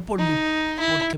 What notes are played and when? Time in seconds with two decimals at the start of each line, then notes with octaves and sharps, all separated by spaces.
0.18 D#4
0.80 E4